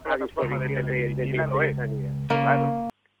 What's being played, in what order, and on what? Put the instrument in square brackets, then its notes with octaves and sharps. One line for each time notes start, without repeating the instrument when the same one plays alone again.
[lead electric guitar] C#2
[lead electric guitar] C#3 [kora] A#3